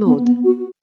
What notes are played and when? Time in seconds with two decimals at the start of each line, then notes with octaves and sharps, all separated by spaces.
0.06 B3
0.24 B3
0.44 F#4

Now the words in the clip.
מאוד.